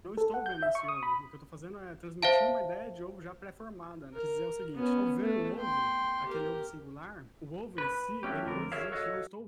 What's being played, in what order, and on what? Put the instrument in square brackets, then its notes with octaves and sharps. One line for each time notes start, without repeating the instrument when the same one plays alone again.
[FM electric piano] A4
F#5
G6
E5
C#6
D#6
B5
[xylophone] C5 E5 F5 A5
[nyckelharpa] A#4
B3 C#4
A3
G5 C6
G4 A#4
[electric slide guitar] B4
F#3 A3 C#4 G4
F2 D3 A#4
F#4 G#4 A#4 C#5 E5 F5
F#4 A4 C#5 D#5 F5